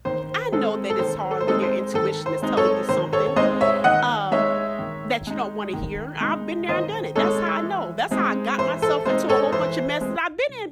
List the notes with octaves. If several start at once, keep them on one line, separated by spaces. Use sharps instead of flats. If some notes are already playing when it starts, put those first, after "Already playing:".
D#3 C5
G#3 C4 D#4 A4
A4
D#3 C5
A4
C5
G#3 C4 D#4 A4
C5
D#3 A4
C5
G#3 C4 D#4
A4 C#5
D#3 C5
A4 C#5
C#5
G#3 C4 D#4 C5 D#5
C#5 E5
D#3 D#5 F#5
G#3 D#4 C#5 E5
D#3
G#3 D#4
D#3
G#3 D#4
D#3 C5 D#5
G#3 D#4 A4 C#5
E3
G#3 C4 D#4
E3 C5
A4
G#3 C4 D#4 C5
A4 C#5
E3 C5
G#3 C4